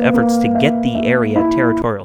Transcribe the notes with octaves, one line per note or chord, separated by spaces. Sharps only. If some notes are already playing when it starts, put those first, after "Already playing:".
Already playing: A#3 B4
A#3
E5
E5
E4